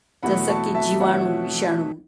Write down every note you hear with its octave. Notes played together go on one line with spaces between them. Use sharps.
E2 B2 F#3 A3 F#5 B5
A5 C#6
E5 A5
E2 B2 F#3 A3 C#5 F#5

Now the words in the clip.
जसं की जीवाणू विषाणू